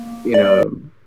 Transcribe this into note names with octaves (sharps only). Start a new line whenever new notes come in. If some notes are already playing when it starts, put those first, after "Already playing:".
Already playing: A#3
D5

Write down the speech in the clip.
you know,